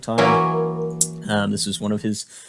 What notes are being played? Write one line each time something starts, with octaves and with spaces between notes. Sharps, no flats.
E3 F#3 A#3 C#4 E4 A#4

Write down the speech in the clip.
time. Um, this was one of his